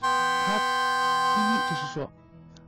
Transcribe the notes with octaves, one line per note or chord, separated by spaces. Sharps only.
B3 G5 C6